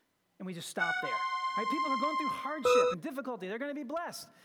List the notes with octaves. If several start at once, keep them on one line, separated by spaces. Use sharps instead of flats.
F#5
C6
B4 D#6 E6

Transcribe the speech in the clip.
and we just stop there. Right? People who are going through hardship and difficulty, they're going to be blessed.